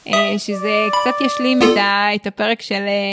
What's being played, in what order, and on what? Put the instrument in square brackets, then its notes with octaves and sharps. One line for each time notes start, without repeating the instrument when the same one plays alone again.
[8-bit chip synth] E5 D#6
[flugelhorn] D5
[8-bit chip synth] B5
B3 F4 A4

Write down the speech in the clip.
שזה קצת ישלים את, ה, את הפרק של